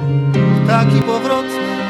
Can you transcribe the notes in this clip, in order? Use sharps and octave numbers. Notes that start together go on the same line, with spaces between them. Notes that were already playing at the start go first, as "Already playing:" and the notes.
Already playing: C#3
F3 G#3
C#3